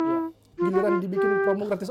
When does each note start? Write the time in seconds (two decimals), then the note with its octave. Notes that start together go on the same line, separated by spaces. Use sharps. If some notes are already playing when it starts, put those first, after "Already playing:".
Already playing: E4
0.58 F4
0.72 F#4
0.86 F4
1.14 G4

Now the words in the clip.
Iya. giliran dibikin promo gratis